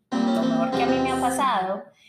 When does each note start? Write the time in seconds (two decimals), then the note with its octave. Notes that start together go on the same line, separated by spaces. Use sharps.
0.12 A#2 G3 C4
0.27 C#4
0.42 C4
0.72 E2 C3 F3 G#3 C4
0.88 C4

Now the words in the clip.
Lo mejor que a mí me ha pasado